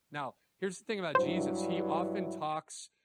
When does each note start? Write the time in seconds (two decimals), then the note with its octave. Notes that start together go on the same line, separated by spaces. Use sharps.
1.15 G2 F#3 E4 C5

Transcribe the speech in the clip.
Now, Here's the thing about Jesus. He often talks